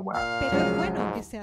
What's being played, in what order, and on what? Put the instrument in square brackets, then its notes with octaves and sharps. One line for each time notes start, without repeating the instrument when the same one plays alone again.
[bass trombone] A#2 [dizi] F5
[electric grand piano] C2 F3 F#3 [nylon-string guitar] G#3 C#4
[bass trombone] G#2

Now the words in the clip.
weón. Pero es bueno que sea